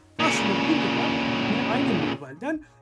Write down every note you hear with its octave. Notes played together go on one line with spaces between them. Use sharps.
A#2 C#3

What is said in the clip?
Aslında burada da yine aynı minvalden